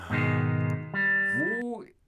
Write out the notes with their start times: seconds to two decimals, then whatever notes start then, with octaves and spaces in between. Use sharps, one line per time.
0.10 G#2 B2 D#3 G#3
0.94 G3